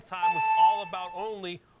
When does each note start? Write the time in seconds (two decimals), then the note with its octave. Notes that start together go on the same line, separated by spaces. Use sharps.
0.22 A5